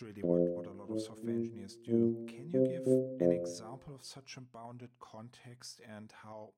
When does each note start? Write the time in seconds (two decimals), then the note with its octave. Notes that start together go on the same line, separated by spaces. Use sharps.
0.24 F2
0.89 A2
1.23 A#2
1.89 A#2
2.54 C3
2.86 C3
3.20 F2